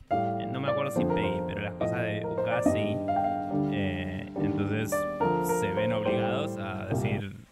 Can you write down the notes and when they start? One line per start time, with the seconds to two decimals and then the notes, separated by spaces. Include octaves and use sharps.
0.11 A2 G3 F5
0.68 D5
0.96 F2 D3 F3 C5
1.10 A#4
1.24 C5
1.81 A2 F3 D#5
2.24 A#4
2.38 C5
2.52 D5
2.66 G2 D#3 G3 D#5
3.08 F5
3.16 G5
3.24 F5
3.51 D2 D3 G3
4.36 D#2 D3 G3
4.92 D5
5.20 D2 D3 F3 A#4
5.49 A#4
5.77 C5
6.05 A2 G3 C5
6.90 C2 A#2 G3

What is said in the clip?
no me acuerdo si Peggy, pero las cosas de UK sí. Eh, entonces se ven obligados a decir